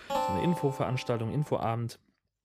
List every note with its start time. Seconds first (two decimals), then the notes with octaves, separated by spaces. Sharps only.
0.10 C#4
0.15 C4 D4